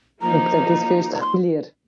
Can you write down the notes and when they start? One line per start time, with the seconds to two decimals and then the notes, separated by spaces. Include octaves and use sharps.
0.21 F3 A#3 D#4 A#5
1.14 A#5
1.21 C6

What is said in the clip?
E portanto isso fez-te recolher?